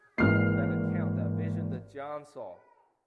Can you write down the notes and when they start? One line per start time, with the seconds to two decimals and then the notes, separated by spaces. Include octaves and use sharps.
0.18 G#1 E3 G#3 A#3 F6 C7